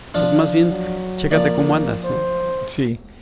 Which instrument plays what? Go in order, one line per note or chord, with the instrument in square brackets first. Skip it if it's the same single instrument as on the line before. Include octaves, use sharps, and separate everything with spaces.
[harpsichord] F3 D4 F4
[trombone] F#3
[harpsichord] F3 D5 [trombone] A#3
[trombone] C5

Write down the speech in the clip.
Entonces más bien, chécate cómo andas, ¿no? sí.